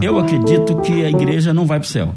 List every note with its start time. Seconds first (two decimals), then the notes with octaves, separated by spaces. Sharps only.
0.11 E4
0.44 A3
0.78 G4
1.13 F#3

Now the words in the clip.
eu acredito que a igreja não vai para o céu.